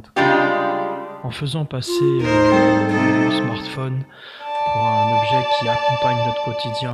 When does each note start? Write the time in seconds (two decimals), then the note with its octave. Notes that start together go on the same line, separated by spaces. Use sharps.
0.16 C#3 G3 G#3 D4 F4 G4
1.87 F4
2.20 D#2 D#4 A#4 C5
2.52 G3 C4 A4 G5
2.90 C3 D#4 A4
4.42 D5 A5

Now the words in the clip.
tout cas. En faisant passer euh, le smartphone pour un objet qui accompagne notre quotidien